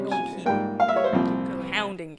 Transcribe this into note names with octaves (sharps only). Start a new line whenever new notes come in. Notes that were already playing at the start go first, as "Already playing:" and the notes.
Already playing: C3 G3 C#4
G#5
G#2 G3 A#3 G5
F5
E5
C#5
C5
C2 A#2 F3 C4